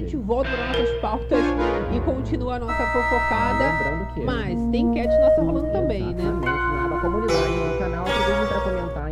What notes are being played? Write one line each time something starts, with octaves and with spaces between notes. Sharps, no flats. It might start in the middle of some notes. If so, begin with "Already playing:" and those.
E3 C5
A#4
D4 F4 C5 C#5 G#5
C#4 D#4 F4 G#4 A#4 B4
E2 F#3
A2
D#4 E5 E6
C#3
A#3
A#3
D#5
E3
D#5
F4
F#5 C6
C3 E3 B4 E5
A#3 C#4 C#5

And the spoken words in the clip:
gente volta para nossas pautas e continua a nossa fofocada. Ó, lembrando que- Mas tem enquete nossa rolando também, né? Exatamente, na aba comunidade do canal. Aproveitem para comentar,